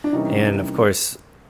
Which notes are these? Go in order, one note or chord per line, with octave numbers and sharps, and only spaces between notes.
D4
C3 E3 G3 A#3 C#4 D#4